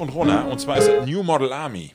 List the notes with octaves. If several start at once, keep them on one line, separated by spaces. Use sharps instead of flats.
E2 A3 C4 D4 D#4
C#4
G#3 G#4 A4 C5 F5